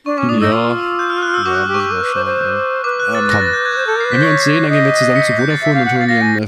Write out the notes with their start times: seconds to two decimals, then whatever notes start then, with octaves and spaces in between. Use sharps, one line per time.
0.06 D4 C#6
0.18 C#4 D6
0.29 D4 D#6
0.41 D#4 E6
0.52 F4
0.99 G6
1.10 F6
1.22 F6 F#6
1.34 E6
1.45 F#4 D6
1.68 G4
1.74 C#6
1.80 D6
1.91 A#4
2.03 B4
2.15 C5
2.26 C5
2.84 B4 D6
3.00 F#6
3.15 A6
3.30 A#6
3.41 A6
3.53 G6
3.65 G#6
3.77 C5 G6
3.87 A4 G6
3.96 A#4
4.00 B4 C7
4.12 C5 B6
4.23 C#5 C7
4.32 B6
4.40 C7
4.69 D#5
5.16 B6 C#7
5.27 C7
5.39 G6
5.50 A6
5.62 E5
5.74 F5
5.85 F#5
5.96 F5
6.01 A6
6.08 F5 A#6
6.21 G#5